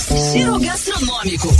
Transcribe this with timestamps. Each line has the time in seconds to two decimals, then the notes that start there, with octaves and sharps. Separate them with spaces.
0.10 D3
0.35 B2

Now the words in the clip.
Giro Gastronômico.